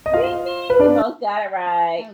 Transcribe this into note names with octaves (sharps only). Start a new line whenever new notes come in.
D#5
F4 F5
B4
D4 D5